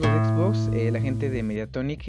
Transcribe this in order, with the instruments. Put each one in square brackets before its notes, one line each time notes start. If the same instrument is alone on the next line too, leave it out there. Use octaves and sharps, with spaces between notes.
[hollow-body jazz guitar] A2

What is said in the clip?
los Xbox, eh, la gente de Mediatonic,